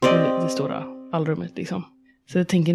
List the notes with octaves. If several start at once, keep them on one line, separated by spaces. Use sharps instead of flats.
C4 G4 D5 D#5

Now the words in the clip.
och det stora allrummet liksom. Så jag tänker